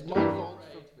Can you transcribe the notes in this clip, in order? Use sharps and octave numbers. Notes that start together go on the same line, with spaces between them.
G2 E3 G3 A#3